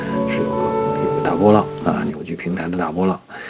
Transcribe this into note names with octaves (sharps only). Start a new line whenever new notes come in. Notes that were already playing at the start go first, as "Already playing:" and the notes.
Already playing: C#3 F#3 A3 B4
C#5
B4
A4
A4
D3 G3
C#3 F#3 A3